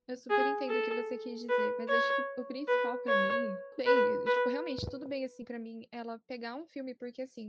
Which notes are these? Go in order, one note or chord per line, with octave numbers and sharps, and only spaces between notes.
G#4
A4
B4
C#5
B4
C#5
B4
B4